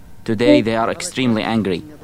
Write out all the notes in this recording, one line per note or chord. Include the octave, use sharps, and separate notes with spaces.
D4